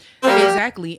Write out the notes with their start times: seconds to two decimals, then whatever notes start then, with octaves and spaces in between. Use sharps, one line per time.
0.23 C4
0.27 G3 A#3 G4
0.39 G3 A#3